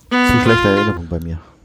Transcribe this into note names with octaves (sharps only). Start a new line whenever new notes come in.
B3
F4